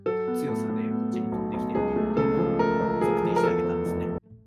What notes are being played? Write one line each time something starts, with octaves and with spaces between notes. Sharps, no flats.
F#3 A4
B3
A2
A2
B3
F#3
B1
B1
C#2 G#4
A3
C#3 A4
F3
A3 A#4
C#2
F3 G#4
F3
A#4
E2 A4
E2
F1